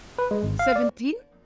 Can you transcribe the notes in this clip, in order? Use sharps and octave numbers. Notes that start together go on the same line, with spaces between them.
B4
G#3
G#1
F5
D5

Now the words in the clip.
17